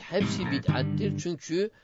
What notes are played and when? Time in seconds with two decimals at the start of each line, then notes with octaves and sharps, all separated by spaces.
0.20 E1 G#2 C3 G3
0.42 A#1 G#2
0.68 G2 D3 D#3 G3